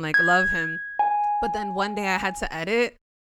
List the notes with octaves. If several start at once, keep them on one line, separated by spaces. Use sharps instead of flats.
G#6
G#5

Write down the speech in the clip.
like love him. But then one day I had to edit,